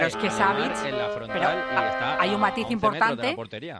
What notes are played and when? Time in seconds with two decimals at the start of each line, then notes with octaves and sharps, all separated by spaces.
0.13 A2 G3 G#4 A5
0.91 G#3
1.29 C4 D#5 E5 G5